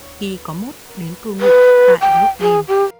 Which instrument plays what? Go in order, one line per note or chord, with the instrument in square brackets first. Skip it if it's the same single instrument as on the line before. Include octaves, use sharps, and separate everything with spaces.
[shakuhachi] B4
G5
G#4
G4